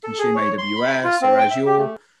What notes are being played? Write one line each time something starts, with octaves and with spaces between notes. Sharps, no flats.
A4
G#4
C#5
C6
B5
F4
C4
G5
E5
G4
A3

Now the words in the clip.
consume AWS or Azure,